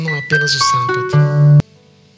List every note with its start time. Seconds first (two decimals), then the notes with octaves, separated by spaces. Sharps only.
0.08 B6
0.32 G6
0.60 C#6
0.88 F#4
1.13 D3